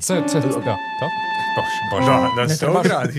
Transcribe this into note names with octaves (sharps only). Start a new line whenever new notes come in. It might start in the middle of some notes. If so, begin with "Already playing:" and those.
C#4 D4
A5
C4 B5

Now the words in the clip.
C, c, c, da. Tako? Bože, bože. Da, da Ne se ogradiš.